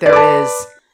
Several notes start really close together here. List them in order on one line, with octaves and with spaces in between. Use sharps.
D5 B4 D6 A5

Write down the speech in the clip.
there is